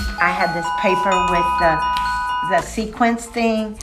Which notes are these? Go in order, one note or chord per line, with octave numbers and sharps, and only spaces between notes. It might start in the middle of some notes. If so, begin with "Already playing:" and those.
Already playing: D#6 F#6
G#5
F#6
B5
B5
B5 D#6 D#7
B5
F#6
B5
F#6
B5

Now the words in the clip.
I had this paper with the the sequence thing.